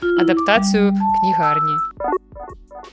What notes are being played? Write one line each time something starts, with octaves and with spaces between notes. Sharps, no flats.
F4
E4
D6
G3
A5
E6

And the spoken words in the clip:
адаптацыю кнігарні